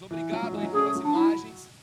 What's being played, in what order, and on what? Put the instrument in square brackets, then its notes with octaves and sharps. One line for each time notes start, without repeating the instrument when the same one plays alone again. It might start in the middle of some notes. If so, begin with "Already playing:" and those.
[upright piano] E3
F#3
F#3
E3 G#3
F#3
[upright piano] A3 C#4 [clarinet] G#4
[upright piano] F#3
[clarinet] D4
E4